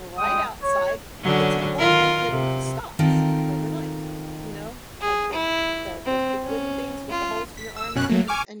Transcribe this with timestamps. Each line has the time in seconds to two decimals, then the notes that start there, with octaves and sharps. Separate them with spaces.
0.17 G3 G#3 G5 D#6
0.62 C#5
1.21 D3 F#3 C#4
1.78 D#3 F4 A#4
2.28 C3
2.99 D#3 C4 F4 A4 A#4
5.01 G#4
5.33 E4
6.05 C4
6.45 C#4
7.10 F4
7.57 B6
7.77 E6
7.95 F#2 B2 C#4 F#6
8.10 F#3 A3 A#3
8.28 G#5 C#6 D6 F6